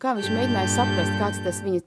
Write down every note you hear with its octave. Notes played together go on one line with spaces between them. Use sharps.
G2 A#2 G4 A4 G6